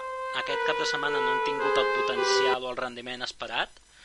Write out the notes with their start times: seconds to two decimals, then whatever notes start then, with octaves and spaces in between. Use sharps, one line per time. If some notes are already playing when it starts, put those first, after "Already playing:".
Already playing: C5
0.48 A#4 B4
1.04 A4 B4
1.59 G#4 C5
2.16 G4 B4